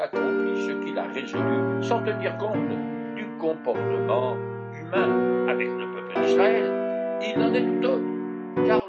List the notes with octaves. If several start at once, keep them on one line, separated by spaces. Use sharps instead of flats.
G3 A#3 D4 A#4
A#2 G3 C#4 E4
D3 A#3 D4
A#2 G3 A#3
B2 F#3 B3 F#4 A#4
G3 B3 E4 G4
D3 F#3 A#3
D3 F#3 B3 F#4 B4